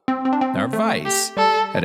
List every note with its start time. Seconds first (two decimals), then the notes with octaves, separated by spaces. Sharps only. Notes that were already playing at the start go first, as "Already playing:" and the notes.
0.08 C4
0.25 C4
0.33 D4
0.41 C4
0.73 A3
1.05 G4
1.37 G3 A4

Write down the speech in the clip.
Narvaez had